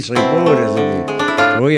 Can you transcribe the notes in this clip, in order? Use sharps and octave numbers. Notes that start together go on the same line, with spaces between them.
B2 C4 E4
A3
D3
G#3
D4
E4
A2 D4 F4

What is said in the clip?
soy pobre, así que yo voy